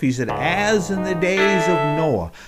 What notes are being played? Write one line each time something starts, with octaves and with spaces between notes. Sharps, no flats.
C#2 G#2
D#4
D4 E4 G#4 A4 E5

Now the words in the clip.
He said, As in the days of Noah,